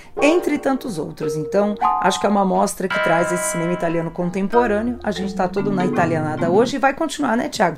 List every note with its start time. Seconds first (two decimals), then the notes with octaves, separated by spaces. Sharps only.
0.17 F4 G#4 A#4 D5 G5 C#6
1.23 A#4
1.81 F#5 G#5 A5 C6 D#6
2.90 G3 C4 E4 D#5 F6
4.52 D2 F4 D#5 D#6 F6 G6
5.15 F#3 G3 A4
5.57 D3 A3 B3 D4
5.80 B3 D#4 F4 G#4 A4
5.93 A2 C3 D#3 G5 D6 F6
6.38 G3 A3 B3 C4 F4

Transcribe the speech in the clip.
entre tantos outros. Então, acho que é uma mostra que traz esse cinema italiano contemporâneo. A gente está todo na italianada hoje e vai continuar, né, Tiago?